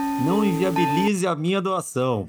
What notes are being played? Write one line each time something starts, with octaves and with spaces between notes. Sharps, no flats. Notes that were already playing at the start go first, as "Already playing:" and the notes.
Already playing: C#4 A5
A4
C#4 A5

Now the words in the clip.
não inviabilize a minha doação.